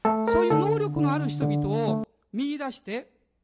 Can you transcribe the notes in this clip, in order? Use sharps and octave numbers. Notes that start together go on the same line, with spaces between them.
A3 A4
A#4
D3 A4
D3
D3
A3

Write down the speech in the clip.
そういう能力のある人々を見出して、